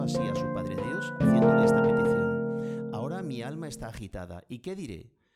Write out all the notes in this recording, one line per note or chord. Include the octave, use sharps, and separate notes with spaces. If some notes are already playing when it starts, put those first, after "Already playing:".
Already playing: D3 F3 A#3
C5
C5
B4
C#3 F3 A3 C4 D5
A#4
A#4
A#4
A#4